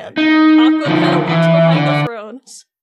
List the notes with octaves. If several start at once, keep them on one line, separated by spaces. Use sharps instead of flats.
D#4
D3 D#3 F3
E3
D3